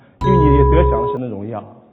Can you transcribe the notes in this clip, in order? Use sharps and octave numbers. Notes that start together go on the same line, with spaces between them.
C2 G#4 B5